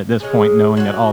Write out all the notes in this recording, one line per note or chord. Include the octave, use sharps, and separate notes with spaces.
C#3 G#3 C#4 G#4
F#3 C#4 F#4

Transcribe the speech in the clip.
at this point, knowing that all